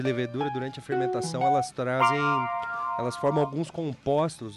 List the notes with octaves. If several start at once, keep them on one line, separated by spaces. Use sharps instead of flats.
D5
G#5
F#4
E3
F#5
F5 A#5 C6 D6 F6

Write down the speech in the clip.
levedura durante a fermentação elas trazem, elas formam alguns compostos,